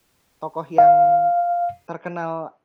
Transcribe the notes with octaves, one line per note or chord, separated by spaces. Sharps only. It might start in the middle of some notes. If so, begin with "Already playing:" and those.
F5